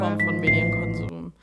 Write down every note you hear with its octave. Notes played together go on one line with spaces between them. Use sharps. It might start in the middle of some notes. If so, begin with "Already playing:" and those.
Already playing: G#2
F3 B6
A1 C7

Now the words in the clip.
Form von Medienkonsum.